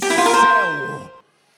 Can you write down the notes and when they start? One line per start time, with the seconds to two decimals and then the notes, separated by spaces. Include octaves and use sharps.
0.02 G4
0.10 E4
0.18 F4
0.26 A#4
0.34 C5